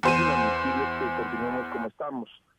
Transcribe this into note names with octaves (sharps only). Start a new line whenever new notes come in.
E2 C5 D#7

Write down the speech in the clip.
que es inadmisible es que continuemos como estamos.